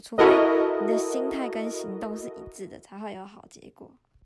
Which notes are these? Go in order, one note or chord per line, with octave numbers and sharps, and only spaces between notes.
E4 F#4 A4 A#4 D#5